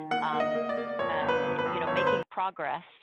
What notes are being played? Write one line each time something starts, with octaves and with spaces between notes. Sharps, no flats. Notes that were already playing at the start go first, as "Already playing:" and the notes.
Already playing: D#3
A#3 F#5
A#3
D#5
A#3
D5
A#3
F2 C#5
G1
B4
F2
B4
F2
G1 C#5
C5
B4